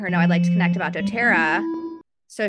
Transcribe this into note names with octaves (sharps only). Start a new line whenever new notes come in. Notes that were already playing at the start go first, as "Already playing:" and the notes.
F3
G3
A#3
E4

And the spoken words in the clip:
her know I'd like to connect about doTERRA. So